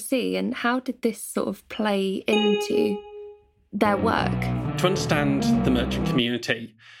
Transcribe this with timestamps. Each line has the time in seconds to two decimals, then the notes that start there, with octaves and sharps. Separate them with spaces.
2.33 G#4
3.85 G#2
3.99 F#2
4.18 B1
4.65 D3
4.95 E1
5.16 C#2
5.40 A#3
5.54 B1
5.76 C2
6.01 E3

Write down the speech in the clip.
see, and how did this sort of play into their work? To understand the merchant community,